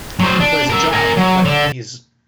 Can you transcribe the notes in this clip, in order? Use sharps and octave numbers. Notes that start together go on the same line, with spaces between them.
F#3 C5
D4
A#4 E5
A#4 G#5
F#3
D3